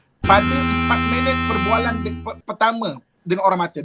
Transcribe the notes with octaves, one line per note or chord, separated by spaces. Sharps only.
E2 C4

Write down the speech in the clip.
pada empat minit perbualan de, pe, pertama dengan orang mata.